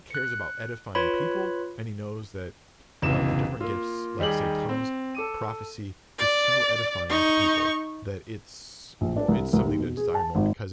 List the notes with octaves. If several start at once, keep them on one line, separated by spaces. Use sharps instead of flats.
F#6 C#7
F4 B4 C#5 B5
F1 C#2 B2 E3 E7
A#3 F4
D#2 G3 D#4 G4 G#4 F#7
C4
A4 D6 D#7
D5
D#4 C#6
A#1
D4
C2
C2
D#2
B2
G#4
A5
G#1